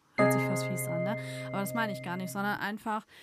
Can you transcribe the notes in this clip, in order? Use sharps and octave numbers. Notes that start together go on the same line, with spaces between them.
C3 C4 G#4 D#5 C7